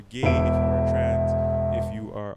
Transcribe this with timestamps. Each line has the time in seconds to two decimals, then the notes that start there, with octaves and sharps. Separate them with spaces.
0.23 E1 E2 E4 E5 D7